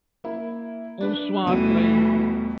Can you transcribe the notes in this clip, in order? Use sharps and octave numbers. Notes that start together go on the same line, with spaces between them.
A#3 E4
D4 B4 D5
D#1 B2 E3 A3 D#7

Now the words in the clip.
ons swaar kry,